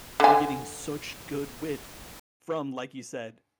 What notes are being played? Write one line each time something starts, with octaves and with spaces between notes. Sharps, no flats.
D3 G#5